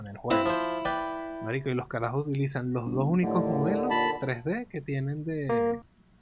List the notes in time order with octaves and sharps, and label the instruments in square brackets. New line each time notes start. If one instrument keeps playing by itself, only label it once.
[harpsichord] C4 B4 F5 [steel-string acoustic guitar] E4
[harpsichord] F3 C5
B4 D5 G5
[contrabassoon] G1
[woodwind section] D#2 D3 [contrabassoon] A2
[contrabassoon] A#2 [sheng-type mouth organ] A5 B5
[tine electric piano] A#3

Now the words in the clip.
En el juego. Marico, y los carajos utilizan los dos únicos modelos 3D que tienen de